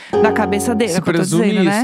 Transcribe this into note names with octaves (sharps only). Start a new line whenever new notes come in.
F#2 G#4 G5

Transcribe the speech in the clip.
da cabeça dele, é se o que eu tô presume dizendo, isso, né?